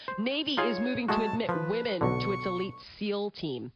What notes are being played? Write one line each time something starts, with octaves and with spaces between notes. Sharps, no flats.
C5
D#4 F4 G#4 C#5
G#3 A3 F#4 A5
F3 B4
B1 D3 C#6